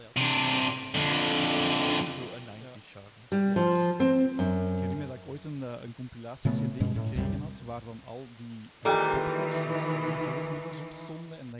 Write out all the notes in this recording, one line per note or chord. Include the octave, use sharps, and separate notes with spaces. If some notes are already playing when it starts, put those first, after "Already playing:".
C3 D4
F2 D3
G3
F3
C4
F#2
A#2 C#3 A3 B3
G2 B2 G#3 C#4
A2
C2 F#2 C3 G3
A#2 D#3 E3 G3 G#3 A4 G5